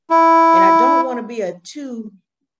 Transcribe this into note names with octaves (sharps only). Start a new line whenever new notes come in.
E4